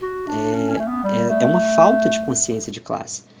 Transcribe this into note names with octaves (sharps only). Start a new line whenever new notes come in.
F#4
D4
C#4
C#4
A3
B3
G3
A3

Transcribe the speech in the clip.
é, é, é uma falta de consciência de classe.